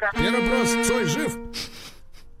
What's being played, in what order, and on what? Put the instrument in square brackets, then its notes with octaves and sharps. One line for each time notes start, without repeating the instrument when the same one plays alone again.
[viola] A#3 A#4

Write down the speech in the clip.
Первый вопрос. Цой жив?